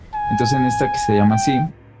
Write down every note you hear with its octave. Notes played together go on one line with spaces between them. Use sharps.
G#5
G5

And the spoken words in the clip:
Entonces, en esta que se llama así,